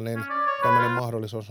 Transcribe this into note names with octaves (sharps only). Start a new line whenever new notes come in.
C#4
D5
C#5
B4
F4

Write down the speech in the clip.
niin tämmöinen mahdollisuus